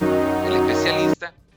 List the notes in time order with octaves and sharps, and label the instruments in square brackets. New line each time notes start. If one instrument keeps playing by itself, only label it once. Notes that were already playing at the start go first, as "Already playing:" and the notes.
Already playing: [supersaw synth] F#2 D#3 F#3 D#4